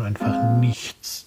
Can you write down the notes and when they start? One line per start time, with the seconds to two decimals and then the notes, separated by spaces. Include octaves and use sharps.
0.20 F3 G#3 C4 F4